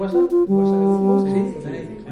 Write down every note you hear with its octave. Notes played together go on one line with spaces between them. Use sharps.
F4
F4
G3